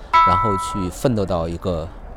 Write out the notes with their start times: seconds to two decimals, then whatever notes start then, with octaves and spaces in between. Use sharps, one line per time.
0.14 B5 E6 B6 C#7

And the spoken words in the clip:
然后去奋斗到一个